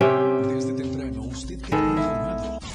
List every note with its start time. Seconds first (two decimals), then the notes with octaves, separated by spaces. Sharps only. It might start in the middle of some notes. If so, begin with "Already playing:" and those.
0.01 C3 C4 C#4 G4
1.72 D#3 G#3 B3 A4
1.97 E4